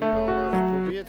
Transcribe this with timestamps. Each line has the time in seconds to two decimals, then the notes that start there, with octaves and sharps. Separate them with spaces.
0.02 A3
0.28 F#4
0.53 F#3